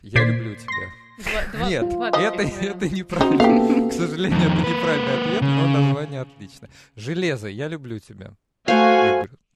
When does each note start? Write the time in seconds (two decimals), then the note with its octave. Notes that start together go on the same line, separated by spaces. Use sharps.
0.15 A#2 C5 D5 G#6 B6 C7
0.68 C6 A#6
1.82 F4
2.13 F3 D#5
3.21 C#4 D#4 F#4 C5
3.40 A#3 B3 G4 A4 E5 F5
4.32 F2 D#3
4.64 A#3 B4
5.42 C#3
8.68 A3 F#4 C5 F5 G#5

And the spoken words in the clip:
Я люблю тебя. Два- два- Нет, два это, это неправильно. К сожалению, это неправильный ответ, но название отлично. Железо, я люблю тебя. Я говорю,